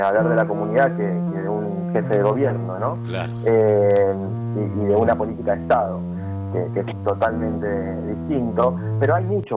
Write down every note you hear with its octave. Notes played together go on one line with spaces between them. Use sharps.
E3
E3
F3
E3
F3
C3
A#2
A#2
A2
G2
A#2
G2
E2
E2
F2
G2
A#2
G2
E2
E2
F2
A2